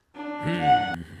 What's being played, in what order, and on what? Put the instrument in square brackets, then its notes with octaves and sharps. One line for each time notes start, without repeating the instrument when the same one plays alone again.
[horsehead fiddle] D4
F#5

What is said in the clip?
Hm,